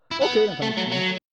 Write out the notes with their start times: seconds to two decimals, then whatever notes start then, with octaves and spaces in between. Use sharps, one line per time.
0.11 E4
0.21 B3
0.62 A3
0.77 F#3
0.92 F#3